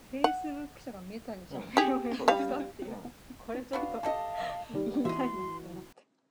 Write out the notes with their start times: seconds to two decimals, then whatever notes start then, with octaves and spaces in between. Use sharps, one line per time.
0.24 F#5
1.77 G4 G#4
2.28 G3 F5
3.73 B3 D4 F#4 F5
4.03 G4 A4 D#5 A5
4.73 D#3 G3
5.05 E3 F#4 D#5 E5 C6